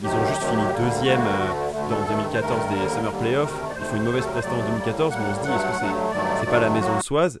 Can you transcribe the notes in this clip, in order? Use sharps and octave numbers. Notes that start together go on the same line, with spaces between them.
D2 C3 D#3 F#3 G4
D2 C3 D#3 F#3
D2 D3 G3 A#3
D2 D3 G3 A#3 F#4
D2 D3 A3
D2 D3 A3
A4
G2 D#3 A3
C5
G2 D#3 A3 A#4
D#2 D3 G3 A#3
D#2 D3 G3 A#3
D2 C3 D#3 A3 A#4
D5
D2 C3 D#3 A3 C5
D2 C3 F#3 A3
A4
A#4
C5
D2 C3 F#3 A3 D5
A2 G3 A#3
A2 G3 A#3 F#5
G2 F#3 A3 F#5
G2 F#3 A3
G2 D#3 F#3 A3 D5
G2 D#3 F#3 A3
A2 F#3 A#3 F#4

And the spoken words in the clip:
Ils ont juste fini deuxième euh, dans 2014 des Summer Playoffs. Ils font une mauvaise prestation en 2014, mais on se dit est-ce que c'est c'est pas la maison de Soise?